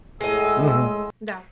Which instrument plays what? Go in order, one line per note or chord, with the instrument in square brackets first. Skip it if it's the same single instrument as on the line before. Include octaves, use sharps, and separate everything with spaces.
[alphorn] A2 [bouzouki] G#3 D#5 [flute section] E6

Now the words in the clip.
Мгм. Да.